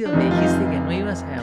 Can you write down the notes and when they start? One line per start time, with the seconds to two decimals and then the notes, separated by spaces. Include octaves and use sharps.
0.06 D4
0.13 F1 F2 C3 D#4
0.31 F4
0.37 D#4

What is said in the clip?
donde dijiste que no ibas a